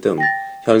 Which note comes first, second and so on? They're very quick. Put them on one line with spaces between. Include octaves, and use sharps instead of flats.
G5 A#6 A6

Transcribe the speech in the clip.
등현